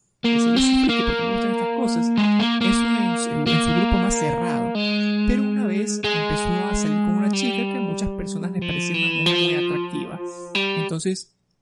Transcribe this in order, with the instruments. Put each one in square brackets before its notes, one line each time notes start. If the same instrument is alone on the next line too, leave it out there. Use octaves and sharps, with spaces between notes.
[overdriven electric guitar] A#3
C4
A#3
G#3
A#3
A#3
A#3
G#3
G#3
G3
F3
E3
F3
G3